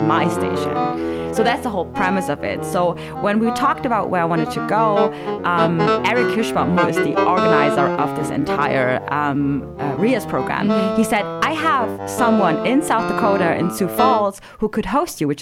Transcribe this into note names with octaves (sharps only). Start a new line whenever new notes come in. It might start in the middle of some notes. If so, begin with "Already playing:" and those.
Already playing: A2
F3
F#2
D3
E3 B3
E2
E3
E2 C4
E2
B2
E2 C#4
E2
E2
D#3
D#2
D#3
F3 C4
D2
B3
D2
D#3
C3
E2
D#2 A#3
B3
D#3 A#3
D#3
D3 A3
F3
G#3
F#2
B2 A3
E2 G#3
A3
B2
E3 F#3
C3
F2
E3 F3
G#2 F#3
G#2 G3
G#2 A3
F3
F3
C#3
D#2
D#2
G3
F3 G#3
D3
G2
D2
D2
F3
C3 G3
D#3
E2
E3 G3
E3
A3
A2
E3
E3
A2
G2
G2
G2
F3 A3
F3
F3
D3
F3
G2
A2
A2
A2
G#2 A3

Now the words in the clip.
my station. So that's the whole premise of it. So when we talked about where I wanted to go, um, Eric Kirschbaum, who is the organizer of this entire um, uh, RIAS program, he said, I have someone in South Dakota, in Sioux Falls, who could host you, which